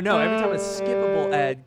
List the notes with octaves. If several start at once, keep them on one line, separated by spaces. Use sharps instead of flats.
A3
G3
G3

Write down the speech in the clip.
no every time a skippable ad